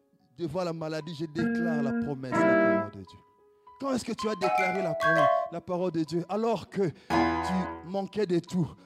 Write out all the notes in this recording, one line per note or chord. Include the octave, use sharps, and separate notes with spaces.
A#3
G3 A#3 D#4 E4
C6
D#5 F#5 G#5 E6
F#6 C7 D7
E5
E5 C#6 G6 G#6
D5 E5 F5 C6 C#6
E2 F4 B4 G#5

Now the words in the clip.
Devant la maladie, je déclare la promesse, la parole de Dieu. Quand est-ce que tu as déclaré la, la parole de Dieu? Alors que tu manquais de tout